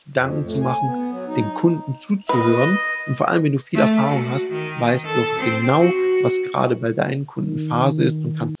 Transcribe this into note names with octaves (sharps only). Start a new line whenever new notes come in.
F2
A2
G#5
B3
F#3
D#4
B4 D#5
A3
F#4
D#3
A4
C4
F#4
D#3